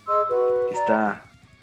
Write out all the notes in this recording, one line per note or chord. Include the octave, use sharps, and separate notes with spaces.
G#4 D#5 C6 E6
F#4 B4
D5 A#5